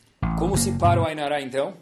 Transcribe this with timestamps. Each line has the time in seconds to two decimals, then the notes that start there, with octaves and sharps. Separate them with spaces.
0.22 A1
0.53 F#1 A#3
0.84 G2 B2